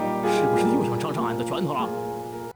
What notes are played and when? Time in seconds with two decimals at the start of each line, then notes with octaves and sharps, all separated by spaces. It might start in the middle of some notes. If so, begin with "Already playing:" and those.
Already playing: A#2 G3 A#3 D#4 G4
0.23 F4 G#4
0.55 A#2 G3 A#3
1.18 A#2 F3 A#3
1.79 A#2 F3 A#3 F4 G#4
2.32 A#4